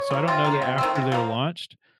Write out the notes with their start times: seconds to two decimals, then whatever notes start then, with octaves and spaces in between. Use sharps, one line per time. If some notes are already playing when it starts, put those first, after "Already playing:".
Already playing: C#5
0.11 F3 A#3
0.28 C3 F4
0.44 D#3 A#3
0.62 C3
0.78 D#3 A3 C4
0.95 C3
1.12 F3 A#3